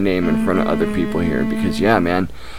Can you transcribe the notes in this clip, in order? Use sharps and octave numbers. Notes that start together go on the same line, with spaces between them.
A3
A3
G#3
A3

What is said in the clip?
name in front of other people here because yeah, man,